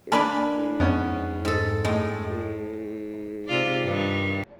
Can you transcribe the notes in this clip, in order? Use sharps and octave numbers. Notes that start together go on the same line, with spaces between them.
A#3 D4 B4 G#5 A5 B5
F2 B3 C#4
G#2 A4
A2 G#3
C3 F4 D5
G2 D#3 G3